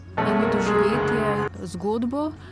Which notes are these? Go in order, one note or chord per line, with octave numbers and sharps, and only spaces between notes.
B1 B2 G#3 A3 C#4 A4
A#3 A#4
G#3 G#4
E1 D2 C#3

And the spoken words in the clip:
eno doživetje, zgodbo,